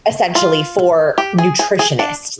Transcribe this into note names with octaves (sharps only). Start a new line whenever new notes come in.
F4
G4
G#4
G#4
G#4
D4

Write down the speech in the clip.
essentially for nutritionist.